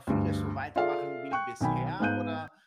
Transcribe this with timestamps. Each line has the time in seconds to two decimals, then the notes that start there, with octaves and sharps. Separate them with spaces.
0.07 D2 G2
0.76 F4 G#4 A4 D5 E5 F5
1.31 G5 C#6 F#6
1.61 B1 D#3 G5 G#5 B5
2.00 G#2 B3 F5 F#6 G6 D#7